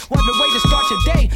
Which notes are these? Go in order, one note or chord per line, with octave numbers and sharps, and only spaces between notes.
C#6 D#6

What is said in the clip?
What a way to start your day.